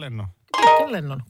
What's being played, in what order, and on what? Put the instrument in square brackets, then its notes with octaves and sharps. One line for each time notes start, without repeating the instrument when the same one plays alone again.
[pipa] C6
G#4
A#4
D#5